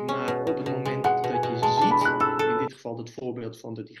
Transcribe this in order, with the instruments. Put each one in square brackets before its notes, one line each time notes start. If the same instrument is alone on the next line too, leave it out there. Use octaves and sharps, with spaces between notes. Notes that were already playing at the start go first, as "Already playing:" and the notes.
Already playing: [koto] G#3
C#4
B2
B2
B2
G#3
[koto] G#3 [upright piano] F#5
[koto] B2
[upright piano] G#5
[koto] B2
[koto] G#3 [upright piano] A5
[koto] D4 [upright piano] A5
[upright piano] B5
[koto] G#3 [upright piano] F#6
[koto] A4 [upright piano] E6
[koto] A4